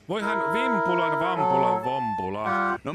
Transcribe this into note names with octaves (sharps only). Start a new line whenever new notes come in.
E4 A#4
F#3 A4
A5
G3 F4 G4 F#5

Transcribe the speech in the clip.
Voihan vimpulan vampulan vompula. No